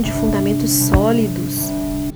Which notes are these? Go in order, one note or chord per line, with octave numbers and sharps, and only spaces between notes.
C3 G3 D4
C3 G3 D4
C3 G3 D4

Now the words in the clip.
de fundamentos sólidos,